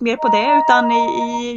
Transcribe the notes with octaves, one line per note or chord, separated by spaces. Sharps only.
D#5 A#5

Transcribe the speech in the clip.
mer på det utan i, i,